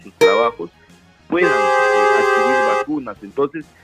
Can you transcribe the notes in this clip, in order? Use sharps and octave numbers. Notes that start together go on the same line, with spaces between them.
A#4
G4 G#4 C5